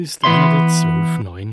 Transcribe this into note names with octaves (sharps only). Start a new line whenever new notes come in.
E3 B3 E5 C6